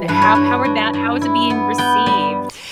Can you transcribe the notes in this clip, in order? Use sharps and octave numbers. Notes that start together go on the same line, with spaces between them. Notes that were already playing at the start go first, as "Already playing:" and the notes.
Already playing: E3
G2 B4
C#5
G2 B4
G2
G2
E4
B3
B3 G5
G3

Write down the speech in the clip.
Yeah. How how are that? How is it being received?